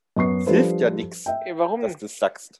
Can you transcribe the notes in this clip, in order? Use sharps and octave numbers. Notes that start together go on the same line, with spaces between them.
F#2 B3 C#6 C7
F3 G3 D4 A4 B4 C5
E5 G5